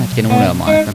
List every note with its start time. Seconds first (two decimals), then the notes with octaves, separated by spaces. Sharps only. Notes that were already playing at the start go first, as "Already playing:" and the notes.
Already playing: F#3
0.12 B2
0.30 B2 B3
0.48 B3
0.67 G#3 D#4